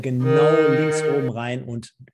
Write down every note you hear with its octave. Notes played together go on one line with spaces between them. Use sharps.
D#3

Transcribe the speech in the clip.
genau links oben rein und